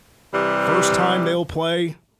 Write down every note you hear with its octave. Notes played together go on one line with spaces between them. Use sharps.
C3 E3 G3